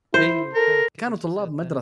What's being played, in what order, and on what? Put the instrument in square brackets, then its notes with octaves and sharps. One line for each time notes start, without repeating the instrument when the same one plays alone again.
[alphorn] E4 [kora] C5
[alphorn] A4 [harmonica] A#4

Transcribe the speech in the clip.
إيه كانت كانوا طلاب.